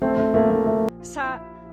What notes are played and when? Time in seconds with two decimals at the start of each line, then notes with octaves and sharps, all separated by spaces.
0.02 A3 C4
0.18 A3
0.34 A3 A#3
0.51 A3
0.66 A3